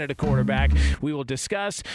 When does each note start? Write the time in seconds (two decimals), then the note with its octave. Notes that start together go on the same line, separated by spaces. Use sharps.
0.23 C3 G#3
0.57 D2
0.71 C#2 D#3